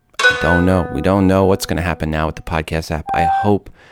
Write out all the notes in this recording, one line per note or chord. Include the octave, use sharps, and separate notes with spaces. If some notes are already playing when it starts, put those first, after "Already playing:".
A3 B3
G5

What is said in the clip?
I don't know. We don't know what's going to happen now with the podcast app. I hope